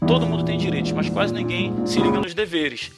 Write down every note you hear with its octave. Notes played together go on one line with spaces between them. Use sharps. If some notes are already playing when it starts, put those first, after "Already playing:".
E2 E3
A#2
A#2
G#2
A#2
G#2
A#2
A#2
G#2
A#2
C#2 C#3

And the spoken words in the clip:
Todo mundo tem direitos, mas quase ninguém se liga nos deveres.